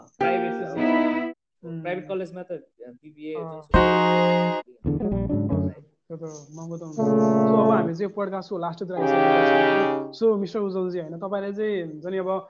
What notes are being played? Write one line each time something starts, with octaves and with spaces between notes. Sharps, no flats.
A#3 G4 F5
B3 D#4 E4
F3 D#4 F#4 G#4 C5 A#5
D1 E2 D3
F#3 G#3 B3
A#1 G3
G#2 C#3 F#3 D4
F#2 D3 A3 C#4
A#2 C#3 A3
C#3 D#4 G4